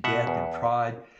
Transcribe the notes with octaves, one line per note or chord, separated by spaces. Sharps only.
B2 E5 F#5
E2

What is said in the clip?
death, and pride.